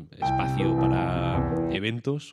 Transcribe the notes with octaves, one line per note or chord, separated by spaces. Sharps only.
C2 G5
C3
E3
C2
C2
C3
E2
E3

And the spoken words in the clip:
espacio para eventos.